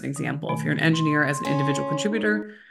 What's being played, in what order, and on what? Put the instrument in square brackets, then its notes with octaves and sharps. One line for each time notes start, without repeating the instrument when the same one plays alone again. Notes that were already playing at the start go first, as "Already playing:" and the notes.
[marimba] D#3
[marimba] B2 A3 [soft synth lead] D#3
[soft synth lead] C6
[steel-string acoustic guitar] C#4
[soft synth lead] D#4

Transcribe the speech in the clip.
an example. If you're an engineer as an individual contributor,